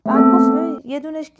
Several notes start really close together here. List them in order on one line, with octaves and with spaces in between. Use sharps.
A3 B3 C4 A4